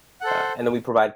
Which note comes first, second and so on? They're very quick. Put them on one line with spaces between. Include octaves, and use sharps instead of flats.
F#5 A4 C5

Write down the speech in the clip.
uh, and then we provide